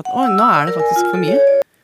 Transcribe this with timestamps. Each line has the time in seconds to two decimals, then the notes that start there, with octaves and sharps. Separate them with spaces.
0.05 F#5
0.23 E6
0.39 E6
0.55 D5
0.67 A#4
0.80 G#5
0.96 F4
1.13 A4
1.28 C#5
1.47 D5